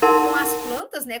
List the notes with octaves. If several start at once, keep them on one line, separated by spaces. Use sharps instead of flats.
D#4 E4 A#4 F#5 A5 C6